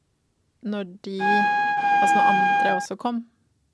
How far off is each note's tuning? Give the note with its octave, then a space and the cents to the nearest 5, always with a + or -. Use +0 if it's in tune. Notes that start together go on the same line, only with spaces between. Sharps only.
G#5 -10
G#5 -45